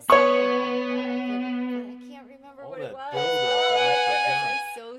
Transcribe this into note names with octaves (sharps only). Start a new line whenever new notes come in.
B3 C#5 C#6
B4 F#5
G#5